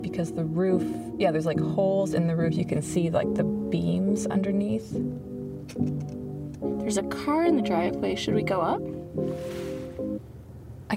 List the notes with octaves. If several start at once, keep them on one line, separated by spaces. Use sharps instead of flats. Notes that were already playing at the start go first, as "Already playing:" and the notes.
Already playing: A2 F3 A#3 D#4 F#4
A2 F3 A#3 D#4 F#4
D#3 F#3 A#3
D#3 F#3 A#3
G#3 C#4 F#4 A4
G#3 C#4 F#4 A4
D3 G3 B3
D3 G3 B3
G#3 C#4 F4 G#4
G#3 C#4 F4 G#4
D#3 G3 C4 F4
D#3 G3 C4 F4
G#3 C4 D#4